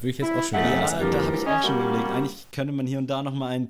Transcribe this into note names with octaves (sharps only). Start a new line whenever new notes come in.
E4
C#3 A3 D#4 E5 F#5
D2 E3 F3 G3 G4 A#4
C#4 G#4 D#5
C3 G3 A#3 C#4 F4 F#4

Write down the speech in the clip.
Würde ich jetzt auch schon wieder anders Ja, einloggen. da habe ich auch schon überlegt, eigentlich könnte man hier und da noch mal einen